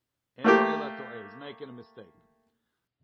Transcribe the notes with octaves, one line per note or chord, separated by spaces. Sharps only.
A3 A#3 G4